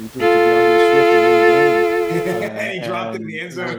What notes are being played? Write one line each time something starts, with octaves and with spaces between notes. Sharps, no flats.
F4 A4